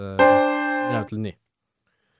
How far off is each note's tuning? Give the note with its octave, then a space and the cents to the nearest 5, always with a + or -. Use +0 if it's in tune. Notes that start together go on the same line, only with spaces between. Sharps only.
D4 +0 C5 +0 G5 +35